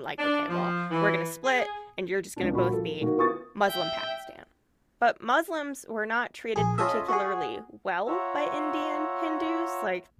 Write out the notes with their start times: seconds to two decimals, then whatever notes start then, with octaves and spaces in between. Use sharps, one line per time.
0.18 D4
0.49 F3
0.91 E3
1.44 G#4
2.36 C#2 D4
2.50 G1 A#2 F#4 B5
2.70 F3 A4
2.84 A#4
3.01 D#3 A#3 F#4 A#4
3.17 B3 E4 F4 C#6 D#6 A6
3.66 E5 G5
6.56 A#1 G#4
6.78 C#4 F4 A4 D#5 E5
7.08 F#4 G#4
8.07 F4 C#5 E5 F#5 A#5 E6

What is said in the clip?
like, okay, well, we're going to split and you're just going to both be Muslim Pakistan. But Muslims were not treated particularly well by Indian Hindus. Like